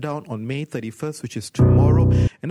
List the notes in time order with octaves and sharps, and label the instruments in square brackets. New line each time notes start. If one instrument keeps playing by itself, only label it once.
[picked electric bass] B1 F#2 B2